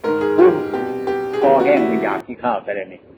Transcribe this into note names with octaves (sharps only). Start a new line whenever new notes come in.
G#2 D#3 A#4
G#4
G4
C2 B2 G4
G4
G#4
E2 C#3 E3 G4
F#4
E4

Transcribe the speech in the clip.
วุ่นคอแห้งไม่อยากที่ข้าวแต่เดี๋ยวนี้